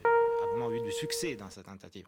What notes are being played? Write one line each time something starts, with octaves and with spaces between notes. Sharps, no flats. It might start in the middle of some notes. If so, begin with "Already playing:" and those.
A#4